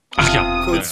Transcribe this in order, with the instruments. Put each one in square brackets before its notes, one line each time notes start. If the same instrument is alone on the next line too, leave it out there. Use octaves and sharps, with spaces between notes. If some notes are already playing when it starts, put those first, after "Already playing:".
[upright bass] E1 [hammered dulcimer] C3 F5 A5 [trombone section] F4 [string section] D#6